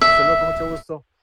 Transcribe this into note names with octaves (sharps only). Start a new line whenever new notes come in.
E5